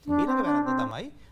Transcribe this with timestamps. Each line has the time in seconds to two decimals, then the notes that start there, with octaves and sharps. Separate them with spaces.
0.06 D4
0.26 C4
0.45 D4
0.64 C4